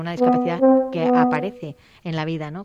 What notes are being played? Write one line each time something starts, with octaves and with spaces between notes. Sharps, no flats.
B3
C4
B3